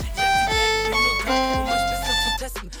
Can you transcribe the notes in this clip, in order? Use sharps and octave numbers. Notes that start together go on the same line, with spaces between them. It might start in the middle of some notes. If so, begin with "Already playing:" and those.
G5
A4
C#6
C4
F5
A5